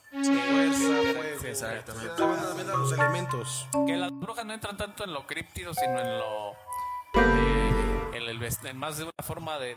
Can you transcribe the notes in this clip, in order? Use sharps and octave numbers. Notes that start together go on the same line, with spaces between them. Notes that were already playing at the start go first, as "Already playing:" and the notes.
C#4
A#4
E4 F#4 D#5 G5 B5
C3 C#6 D#6
D5 A5 C#6 F6 A6 A#6
C6
C#4 D5 A5
C5 F#5
B5
F#1 G3 A#3 B3 A4 B5 G6